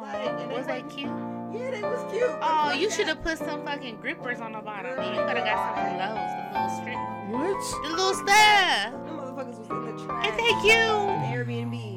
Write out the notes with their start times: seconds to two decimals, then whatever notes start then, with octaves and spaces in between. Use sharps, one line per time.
0.14 D#5
0.25 D3 F3 A#3 D5
1.04 A#2 F3 A#3 D4
1.83 F3 G#3 C#4 D5
2.22 D#5
2.61 A#2 F#3 B3 D4
3.40 D#3 F#3 B3 D4 D5
4.19 D3 F3 A#3 C#4
4.98 B2 F#3 A3 D#5
5.17 D5 E5
5.37 E5 F#5
5.52 A#5
5.56 A5 B5
5.77 D3 F#3 A3 C4 F5 G5
6.16 F#5 G#5
6.55 A2 F3 A3 C4 G5 A5
6.95 A5 B5
7.34 E3 G#3 C4 A5 B5
7.54 B5 C#6
7.73 C6 D6
7.93 E6 F#6
8.12 D3 G3 B3 C6 D6
8.92 A#2 F3 A#3 C#4
9.70 D#3 G3 B3 C#6 D#6
10.09 C6 D6
10.49 A2 F3 A3 A5 B5
10.69 F5 G5
10.88 F#5 G#5
11.08 G5 A5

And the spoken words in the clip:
Like, and they was that wasn't- cute? Yeah, they was cute. Oh, you should have put some fucking grippers on the bottom. Girl, you could have got all some from. Lowe's, the little strip, What? the little stuff. The motherfuckers was in the trash. Ain't they cute? at the Airbnb.